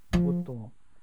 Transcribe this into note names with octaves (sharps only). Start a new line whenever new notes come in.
F3